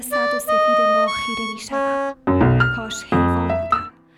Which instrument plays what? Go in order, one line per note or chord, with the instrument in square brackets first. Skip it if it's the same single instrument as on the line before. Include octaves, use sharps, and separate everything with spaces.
[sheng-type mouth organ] D5
D#5
C#6
C#4
[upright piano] F#2
B1
F6
F2
E5
E6